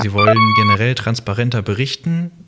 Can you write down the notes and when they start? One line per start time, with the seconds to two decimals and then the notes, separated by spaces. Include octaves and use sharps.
0.18 D6
0.27 E5
0.36 C#6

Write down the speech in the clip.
sie wollen generell transparenter berichten